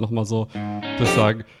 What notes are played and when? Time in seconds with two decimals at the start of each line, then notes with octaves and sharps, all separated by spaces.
0.55 G#2
0.83 C#4 D#4
1.05 F2 G4